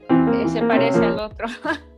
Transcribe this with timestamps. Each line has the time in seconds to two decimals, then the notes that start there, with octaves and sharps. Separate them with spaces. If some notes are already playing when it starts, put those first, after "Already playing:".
0.09 E3 C4
0.27 A#3
0.44 E3
0.61 A#3
0.72 C4
0.77 C3 C#4
0.94 F3 A#3